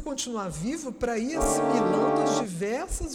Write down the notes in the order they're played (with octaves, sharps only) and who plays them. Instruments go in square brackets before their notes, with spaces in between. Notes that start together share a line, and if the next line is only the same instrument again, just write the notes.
[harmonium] D3 D#3 A3 A#3 C#4 G4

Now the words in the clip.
continuar vivo para ir assimilando as diversas